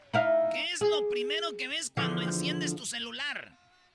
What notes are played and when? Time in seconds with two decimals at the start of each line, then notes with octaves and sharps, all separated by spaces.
0.14 D#4 E4 F5
0.81 G#4
1.97 E2 D3 F3